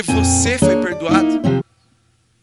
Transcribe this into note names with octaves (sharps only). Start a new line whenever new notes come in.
F2 A#2 C4 G5 G#5
B4
A#3 D4 G#4 C#5
D5
A#3 D#4 E4
C3 F3 C4 C5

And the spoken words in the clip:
você foi perdoado.